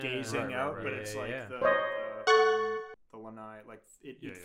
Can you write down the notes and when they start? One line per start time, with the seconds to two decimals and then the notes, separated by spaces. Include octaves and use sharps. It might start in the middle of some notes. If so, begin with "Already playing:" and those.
1.62 C5 C#5 D#5
2.27 A4 F#5 C#6 F#6 A6